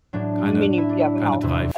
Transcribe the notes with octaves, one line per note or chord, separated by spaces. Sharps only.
A2 F#3 D4
D4 F#4
E4
D4
E4
E2 C3 G3 E4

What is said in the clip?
Keine, Minim, ja, genau. keine 3, 4.